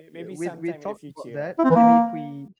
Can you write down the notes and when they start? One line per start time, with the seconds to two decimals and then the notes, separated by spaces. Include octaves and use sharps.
1.59 E4
1.64 C4
1.70 E3
1.75 A#3